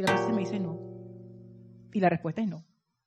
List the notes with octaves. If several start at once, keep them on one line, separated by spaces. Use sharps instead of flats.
A#2 F#3 G4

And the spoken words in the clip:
Y la presencia me dice no. Y la respuesta es no.